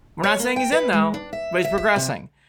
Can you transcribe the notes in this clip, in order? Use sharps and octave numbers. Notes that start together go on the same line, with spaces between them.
C#5
A#3
G5
B4
G#3
D4
E5
E5
E5
C3